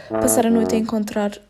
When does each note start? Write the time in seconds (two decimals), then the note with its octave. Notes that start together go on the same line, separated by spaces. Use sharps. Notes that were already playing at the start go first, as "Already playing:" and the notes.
0.11 A2
0.50 F#2